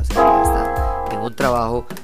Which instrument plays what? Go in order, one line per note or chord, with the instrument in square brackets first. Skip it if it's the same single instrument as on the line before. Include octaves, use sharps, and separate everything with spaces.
[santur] A#3 C4 E4 G#4